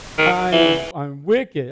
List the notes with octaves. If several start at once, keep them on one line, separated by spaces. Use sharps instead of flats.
D#3
E3